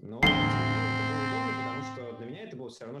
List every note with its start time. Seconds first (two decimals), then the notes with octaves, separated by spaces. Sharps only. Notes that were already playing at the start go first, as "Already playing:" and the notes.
0.23 E2 A2 D3 C4 C7 G7